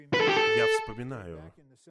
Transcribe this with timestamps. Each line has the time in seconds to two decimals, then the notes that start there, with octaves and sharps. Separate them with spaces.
0.14 B4
0.21 A4
0.28 G4
0.37 A4